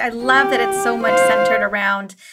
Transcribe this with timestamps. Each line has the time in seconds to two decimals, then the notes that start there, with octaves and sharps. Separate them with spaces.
0.24 G4
1.03 C5 F5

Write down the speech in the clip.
I love that it's so much centered around